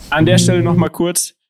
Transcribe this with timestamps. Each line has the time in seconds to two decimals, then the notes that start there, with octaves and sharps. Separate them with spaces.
0.21 A#2
0.26 B2
0.32 F3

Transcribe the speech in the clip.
An der Stelle noch mal kurz.